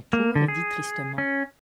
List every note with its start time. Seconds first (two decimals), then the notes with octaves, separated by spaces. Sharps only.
0.13 A#3
0.35 D3
0.48 G#4
1.18 C#4